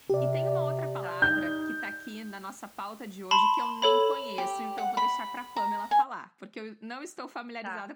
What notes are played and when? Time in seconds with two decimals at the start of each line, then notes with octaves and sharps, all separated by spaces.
0.10 C3 G4 D5
1.22 D#4 G6
3.31 A5 B5 C6
3.82 A4 C#5 B5
4.38 G4
4.78 F#5
4.97 B5
5.56 A#5
5.91 G#5